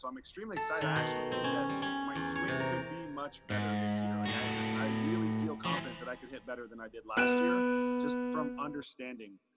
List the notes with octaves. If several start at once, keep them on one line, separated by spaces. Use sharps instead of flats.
A4
D#3
B2
C4
C#4
G3
C#4
E2
C#5
C3
A#4
G#2
A2 F#4
E3 F3
B3 F#6 D7 E7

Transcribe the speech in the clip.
So I'm extremely excited. I actually think that my swing could be much better this year. Like I, I really feel confident that I could hit better than I did last year, just from understanding.